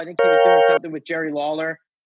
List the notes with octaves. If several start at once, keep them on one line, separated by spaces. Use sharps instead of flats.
A#4 C#5 F5 G5